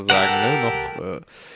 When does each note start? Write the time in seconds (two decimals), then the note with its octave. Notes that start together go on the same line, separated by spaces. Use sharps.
0.10 G4 A4 A#4 F#5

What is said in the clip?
sagen, ne? Noch äh,